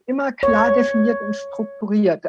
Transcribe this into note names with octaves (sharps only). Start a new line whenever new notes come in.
C#5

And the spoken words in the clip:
immer klar definiert und strukturiert.